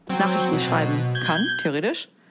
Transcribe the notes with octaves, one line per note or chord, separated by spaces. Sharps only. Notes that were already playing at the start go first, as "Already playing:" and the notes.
F#3 C4
B2
G6 G#6